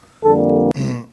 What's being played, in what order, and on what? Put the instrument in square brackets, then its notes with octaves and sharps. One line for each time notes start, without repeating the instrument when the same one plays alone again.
[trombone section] F2 D3 G3 A#3 A4